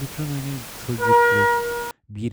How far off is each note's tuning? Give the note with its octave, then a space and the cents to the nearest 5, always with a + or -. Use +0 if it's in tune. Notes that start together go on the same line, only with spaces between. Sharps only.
A#4 +35